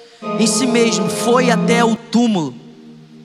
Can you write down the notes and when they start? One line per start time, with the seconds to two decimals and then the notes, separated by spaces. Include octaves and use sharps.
0.21 F3 G#3 A3 D#6